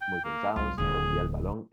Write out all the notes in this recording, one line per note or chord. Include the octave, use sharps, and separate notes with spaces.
G5
A#3
C2 F#3 F4
D1 D3 G#4